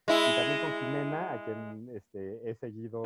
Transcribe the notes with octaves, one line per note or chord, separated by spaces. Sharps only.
G#3 E4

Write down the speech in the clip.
Y también con Jimena, a quien este, he seguido.